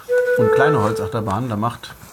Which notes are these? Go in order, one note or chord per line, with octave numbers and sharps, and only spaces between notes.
B4
B4
A4